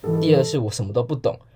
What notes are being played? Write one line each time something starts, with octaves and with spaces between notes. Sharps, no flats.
G#2 E3 A4
A4
B4
A4